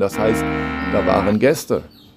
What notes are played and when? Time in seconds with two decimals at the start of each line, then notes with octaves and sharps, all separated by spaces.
0.11 D2 D#3 A#3 C4
0.80 F3 A#3 C#4